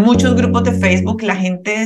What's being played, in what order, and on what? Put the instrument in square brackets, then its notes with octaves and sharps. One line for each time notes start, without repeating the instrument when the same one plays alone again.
[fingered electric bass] F#2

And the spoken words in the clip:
muchos grupos de Facebook la gente